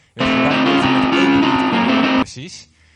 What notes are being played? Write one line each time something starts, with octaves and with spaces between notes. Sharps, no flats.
A3 C4
C4 D#4
C#4 F4
C4 D#4
C#4 F4
C4 D#4
F#3 A#3
A3 C4
C4 D#4